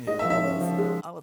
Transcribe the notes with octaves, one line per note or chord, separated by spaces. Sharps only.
G#3 D#5
E5
F3
E5
C#4
F3
G#3